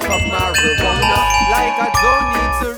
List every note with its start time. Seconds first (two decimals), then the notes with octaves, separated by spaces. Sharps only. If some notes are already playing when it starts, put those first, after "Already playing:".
0.10 C7 E7 F#7
0.54 G6 A6 D#7 E7 F#7
1.02 G#5 A5 B5
1.30 G#5 D7
1.95 D6 A6 D#7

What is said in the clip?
for marijuana. Like I don't need to